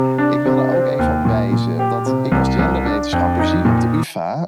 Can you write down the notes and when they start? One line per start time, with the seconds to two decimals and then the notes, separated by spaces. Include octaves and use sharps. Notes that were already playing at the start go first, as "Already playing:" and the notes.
Already playing: C3
0.18 D4
0.45 C3
0.71 C4
0.99 D#2
1.25 A#2
1.52 A#2
1.79 G4
2.06 C3
2.32 C2
2.59 C2
2.85 D4
3.13 F2
3.39 D#4
3.65 A#2